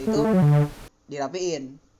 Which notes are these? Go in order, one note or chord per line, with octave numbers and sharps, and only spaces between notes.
A3
D3
A3
F#3
D3